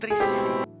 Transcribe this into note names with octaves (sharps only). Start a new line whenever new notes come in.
G#4
B2 G#3 C4 E4 G4